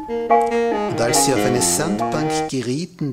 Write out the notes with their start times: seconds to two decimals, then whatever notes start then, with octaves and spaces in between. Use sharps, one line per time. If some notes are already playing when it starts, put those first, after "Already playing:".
Already playing: D#4
0.09 A#3
0.29 A#3 A#4 F5 G#5 C#6
0.51 A#3
0.71 G#3 D#4
0.89 F3
0.93 D#3
1.07 D#3
1.14 C#3 A#4 F5 G#5 C#6
1.35 G#2
1.56 F2 D#4
1.78 G#2
1.98 A#2 A#4 F5 G#5 C#6
2.20 D#3